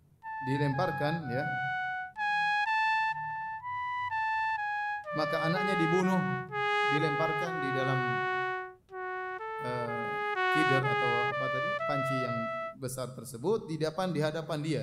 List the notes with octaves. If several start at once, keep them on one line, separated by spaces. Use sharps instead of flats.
A5
G#5
F#5
G#5
A5
A5
B5
A5
G#5
D5
G#4
F#4
G#4
G#4
F#4
F#4
A4
G#4
F#4
G#4
D5
E5
E5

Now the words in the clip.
dilemparkan ya maka anaknya dibunuh dilemparkan di dalam uh, kider atau apa tadi panci yang besar tersebut di depan di hadapan dia.